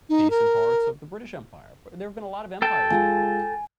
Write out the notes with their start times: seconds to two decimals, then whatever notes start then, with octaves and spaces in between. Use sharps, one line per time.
0.09 D#4
0.30 A#4
2.62 A4 G5 A5
2.91 G#3 F4 G#5